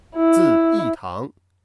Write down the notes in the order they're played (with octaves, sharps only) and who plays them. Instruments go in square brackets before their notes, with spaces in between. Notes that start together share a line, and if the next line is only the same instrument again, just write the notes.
[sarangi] E4